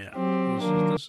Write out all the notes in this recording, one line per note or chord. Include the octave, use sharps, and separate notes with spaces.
F#3 C4 G4
D#3 F#3 A#3 D4